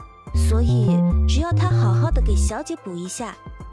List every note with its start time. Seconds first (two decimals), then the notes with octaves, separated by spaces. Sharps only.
0.34 D#2
0.69 B2
0.88 F3
1.12 D2
1.51 G#2
1.71 A#2
2.11 G#1
2.29 C#2